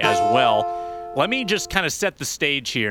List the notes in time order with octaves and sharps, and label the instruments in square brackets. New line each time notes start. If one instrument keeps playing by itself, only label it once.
[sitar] F4 A4